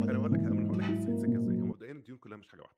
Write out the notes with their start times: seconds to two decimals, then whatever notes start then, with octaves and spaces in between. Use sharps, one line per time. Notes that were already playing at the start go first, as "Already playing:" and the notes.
Already playing: G#2 A#3
0.12 G#2
0.32 E3
0.50 G#2
0.70 F#3
0.88 E4
1.08 A#3
1.27 A#2
1.46 F#3